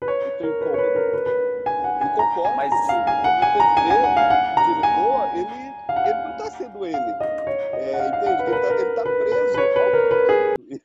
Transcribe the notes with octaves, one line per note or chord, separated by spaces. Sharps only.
B4
C#5
A#4
B4
C#5
B4
A#4
B4
B4
G#5
F#5
G#5
A#5
G#5
A#5
F5
G#5
F#5
G#5
A#5
G#5
G#5
F#5
F5
F#5
A#5
G#5
F5
F#5
F5
F5
D#5
C#5
D#5
F#5
F5
F5
F#5
B4
A#4
B4
A#4
B4
B4
B4
C#5
B4
A#4
B4
G#4